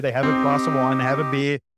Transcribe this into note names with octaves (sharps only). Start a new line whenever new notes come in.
C4 D#4 G4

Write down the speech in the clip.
They have a glass of wine, they have a beer,